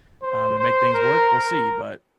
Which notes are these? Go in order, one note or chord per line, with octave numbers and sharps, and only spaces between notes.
C5
C5
A#4
A#4